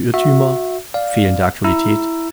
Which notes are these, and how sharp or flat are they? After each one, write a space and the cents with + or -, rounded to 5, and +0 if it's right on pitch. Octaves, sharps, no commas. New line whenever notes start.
F#4 -25 E5 +0
D5 +0 F5 +0
E4 +0 A#5 +0 E6 +20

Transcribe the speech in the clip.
Irrtümer, fehlende Aktualität